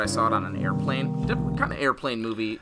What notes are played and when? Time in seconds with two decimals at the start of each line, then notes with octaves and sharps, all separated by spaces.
0.04 G2 C#3 E4 C#5
0.57 C3 D#3 G3 B3
1.23 A#1